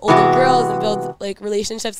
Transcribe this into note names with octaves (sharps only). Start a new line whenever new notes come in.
C3 E3 G#3 B3 F#4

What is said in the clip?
older girls and build like relationships